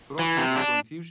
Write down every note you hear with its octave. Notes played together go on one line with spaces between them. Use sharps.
E3
C3
D4